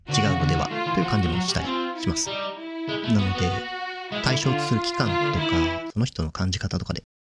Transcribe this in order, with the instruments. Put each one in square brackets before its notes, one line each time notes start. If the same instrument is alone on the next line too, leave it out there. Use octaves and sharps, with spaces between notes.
[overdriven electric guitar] D3 [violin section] F#4
[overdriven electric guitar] C#3
[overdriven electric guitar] D3 [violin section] F#4
[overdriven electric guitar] D#3
[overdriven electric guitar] A3 [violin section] F4
[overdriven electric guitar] E3
[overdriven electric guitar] F3 [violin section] F#4
[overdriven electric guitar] F3
[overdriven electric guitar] F#3 [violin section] F#4
[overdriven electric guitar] G3
C#4
[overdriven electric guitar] C4 [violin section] F4
[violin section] E4
[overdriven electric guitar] G3 [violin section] D#4
[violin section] E4
[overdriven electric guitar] G#3
A3
[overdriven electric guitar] B3 [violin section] F#4
[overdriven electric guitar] B3
[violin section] F#4
[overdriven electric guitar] G#3 [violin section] E4
[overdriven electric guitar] D3
[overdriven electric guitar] D3 [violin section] F4
[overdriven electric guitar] D#3 [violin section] F4
[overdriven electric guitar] D3
[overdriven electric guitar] D#3 [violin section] E4
[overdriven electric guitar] E3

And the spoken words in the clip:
違うのではという感じもしたりします。なので、対象とする期間とか、その人の感じ方とかで